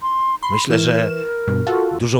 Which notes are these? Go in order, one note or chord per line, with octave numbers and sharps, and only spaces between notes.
C6
B5 C6
E3 A#4 E7
G2 B2
F4 F#4 A4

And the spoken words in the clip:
Myślę, że dużo